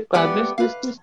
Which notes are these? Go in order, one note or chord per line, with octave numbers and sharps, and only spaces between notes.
G#3 A3 B3 G4 B4 D5
B4 F5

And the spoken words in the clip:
por causa disso, disso, disso,